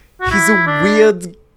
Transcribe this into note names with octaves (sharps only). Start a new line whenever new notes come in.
F#4
E4
D4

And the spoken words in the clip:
he's a weird